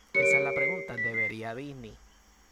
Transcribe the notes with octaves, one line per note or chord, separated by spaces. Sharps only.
G4 A#4 C#5 C#7
D7
C#7
C7
B6
C7